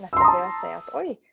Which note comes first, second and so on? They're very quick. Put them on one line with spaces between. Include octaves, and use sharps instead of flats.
E6 C6 A#5 D#6 A5